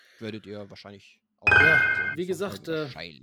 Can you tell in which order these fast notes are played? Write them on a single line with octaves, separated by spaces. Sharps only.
D#7 G6 F#6 C7